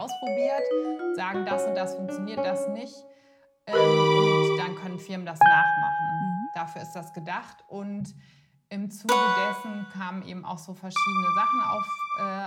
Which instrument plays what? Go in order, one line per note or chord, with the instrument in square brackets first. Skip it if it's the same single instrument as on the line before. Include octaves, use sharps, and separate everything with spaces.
[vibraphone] F#5
C#5
D#5
B4
D#4
F#5
F4
[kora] F#4
C#4
D4
C#4
[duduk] D#3 [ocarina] G4 [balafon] A#4 B4 D#5 [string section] B5 D6
[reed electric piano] G#5 G6
[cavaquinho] B4 C#5 F#5
[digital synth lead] D6